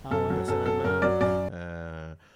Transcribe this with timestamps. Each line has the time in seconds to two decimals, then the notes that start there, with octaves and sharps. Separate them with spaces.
0.11 F#2 A4
0.30 F#3
0.48 F#2 A4
0.66 F#3 A4
0.84 F#2 A#4
1.02 F#3 D5
1.21 F#2 D5